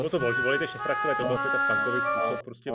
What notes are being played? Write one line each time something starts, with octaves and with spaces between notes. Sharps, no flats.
F#4
G#4
C#4
D5